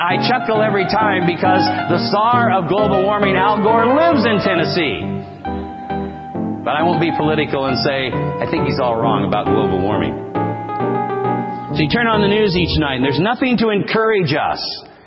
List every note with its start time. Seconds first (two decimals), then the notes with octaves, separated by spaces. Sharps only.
0.10 C3 E3 A3 D4 G#5
0.25 F5
0.40 F5
0.55 C3 E3 A3 D4 F#5
0.70 G5
0.80 F5
0.85 F#5
1.00 G#2 E3 G3 C4 D#4 F#5
1.22 G5
1.44 G#2 E3 G3 C4 D#4 G#5
1.55 G#5
1.67 F#5
1.78 F5
1.89 A#2 G3 A#3
2.33 A#2 G3 A#3
2.78 F2 D3 G3 C4 E5
2.93 D#5
3.08 D#5
3.22 F2 D3 G3 C4 D5
3.37 A#4
3.56 A4
3.67 G#2 E3 A3 D4 A#4
3.79 B4
3.89 C5
4.01 C5
4.12 G#2 E3 A3 D4 C#5
4.23 D5
4.33 E5
4.45 E5
4.56 G2 D3 G3 F5
5.01 G2 D3 G3
5.45 D#2 D#3 G3 B3 G5
5.90 D#2 D#3 G3 B3 G5
6.35 G#2 F3 A3 C4 D#4
6.79 G#2 F3 A3 C4 D#4 G#5
6.93 G5
7.09 G#5
7.23 F2 C3 E3 A3 G5
7.68 F2 C3 E3 A3 F5
8.12 F2 D3 F#3 B4
8.57 F2 D3 F#3 A4
9.02 C#3 E3 G3 C4
9.46 C#3 E3 G3 C4 G4
9.91 A2 F3 A3 D4
10.35 A2 F3 A3 D4 G#4
10.69 G#4
10.80 B2 F#3 A#3 D4 G4
10.95 G#4
11.10 G4
11.24 B2 F#3 A#3 D4 G#4
11.69 F2 D3 F3 A#3
12.13 F2 D3 F3 A#3 A#4
12.58 E2 C3 E3
13.02 C3 E3 A#4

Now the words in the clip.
I chuckle every time because the star of global warming, Al Gore, lives in Tennessee. But I won't be political and say, I think he's all wrong about global warming. So you turn on the news each night and there's nothing to encourage us.